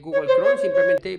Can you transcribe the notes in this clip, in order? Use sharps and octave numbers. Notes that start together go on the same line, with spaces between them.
C#5
C5
C#5
C#5